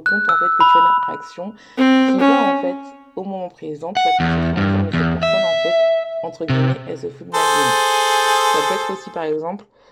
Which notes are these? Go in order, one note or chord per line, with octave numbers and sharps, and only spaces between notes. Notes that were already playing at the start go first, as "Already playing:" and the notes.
F#6
E6
B5
C4
C#4
F#5
E2
G2
E2
E5
C3
G#4 A4 C5